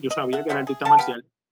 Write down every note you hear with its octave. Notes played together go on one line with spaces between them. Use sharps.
D#5
E5 F#5
G3 C5 E5 F#5
G#4
G3 A4 F5 A5
B3 G4 F5